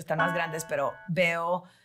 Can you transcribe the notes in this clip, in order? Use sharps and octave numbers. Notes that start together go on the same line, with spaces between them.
E5 A5 C#6 F#6 G#6